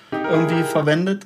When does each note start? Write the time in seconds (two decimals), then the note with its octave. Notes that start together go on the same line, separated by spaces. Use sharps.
0.12 D#4 G4
0.24 A#4
0.33 E4 G#4
0.52 G4 A#4